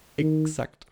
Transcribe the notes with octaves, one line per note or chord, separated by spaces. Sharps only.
D#3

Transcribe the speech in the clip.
Exakt.